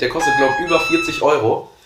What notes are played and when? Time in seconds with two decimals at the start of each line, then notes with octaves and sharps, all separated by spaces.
0.19 G#5
0.67 E6